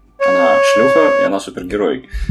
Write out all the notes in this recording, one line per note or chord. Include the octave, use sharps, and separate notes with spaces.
C#5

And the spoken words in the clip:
Она шлюха, и она супергерой.